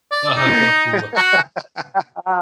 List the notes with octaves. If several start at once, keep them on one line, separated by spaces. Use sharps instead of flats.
D5
D#4
F#4